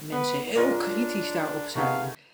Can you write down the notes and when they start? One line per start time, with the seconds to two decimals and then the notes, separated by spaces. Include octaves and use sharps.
0.12 B3 B4
0.55 G#3 D4 F4 A#4 C#5 D5
1.75 C3 A3 B3 D#4 G#4 F5